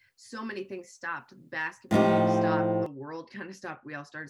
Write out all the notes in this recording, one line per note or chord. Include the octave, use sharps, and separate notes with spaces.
A2 F3 D#4 G4